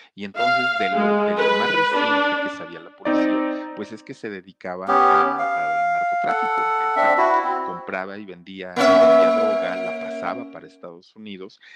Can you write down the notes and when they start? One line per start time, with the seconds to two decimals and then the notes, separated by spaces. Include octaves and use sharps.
0.37 F5
0.93 G#3
1.37 B4
1.94 D4
3.05 C4 D#4 D5
4.88 B3 C#4 G4
5.39 F5
6.28 A4 F#5
6.96 C4 D4 E5
7.18 E4 F#4
7.44 C4
8.76 A#3 C#4 E5